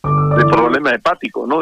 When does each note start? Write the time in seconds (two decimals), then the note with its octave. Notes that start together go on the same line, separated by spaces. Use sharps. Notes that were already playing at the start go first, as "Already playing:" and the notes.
0.04 G1 D6
0.18 E6
0.31 E3 D5 D6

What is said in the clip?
de problema hepático, ¿no?